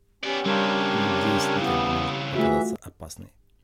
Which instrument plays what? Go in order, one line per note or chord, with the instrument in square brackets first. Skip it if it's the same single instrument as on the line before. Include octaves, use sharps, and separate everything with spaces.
[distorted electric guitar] B3 D5 [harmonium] C#4 [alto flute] G4
[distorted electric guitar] C#3 C4 [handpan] G3 [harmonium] D4 A#4 C#5
[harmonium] B3 [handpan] E4
[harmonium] E3 E5 [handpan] A3 F4 F#4 [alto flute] G#4